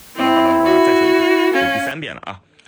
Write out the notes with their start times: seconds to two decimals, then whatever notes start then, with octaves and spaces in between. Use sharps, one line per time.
0.16 C4 E4
0.65 F#4
1.53 C#4 F5